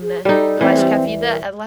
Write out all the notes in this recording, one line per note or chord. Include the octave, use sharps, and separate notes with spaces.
G#4
G3 D#4 A4
E3 C4
A#4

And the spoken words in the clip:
né? Eu acho Uhum. que a vida, ela